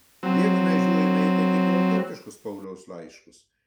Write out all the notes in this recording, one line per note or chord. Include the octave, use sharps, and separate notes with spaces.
F#3 C4